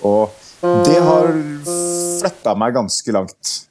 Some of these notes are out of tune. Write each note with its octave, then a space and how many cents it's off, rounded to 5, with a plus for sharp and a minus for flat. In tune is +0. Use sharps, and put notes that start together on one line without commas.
F3 +5
F3 -5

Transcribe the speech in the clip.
Og det har flytta meg ganske langt,